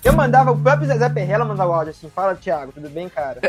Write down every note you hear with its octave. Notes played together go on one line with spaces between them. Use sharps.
D3 A#3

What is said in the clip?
Eu mandava o próprio Zezé Perrella mandar o áudio assim, fala Thiago, tudo bem, cara?